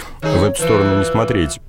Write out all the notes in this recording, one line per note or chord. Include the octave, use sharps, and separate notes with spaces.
D#3 D#4 G#4 C#5
E3 F3 B4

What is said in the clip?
в эту сторону не смотреть.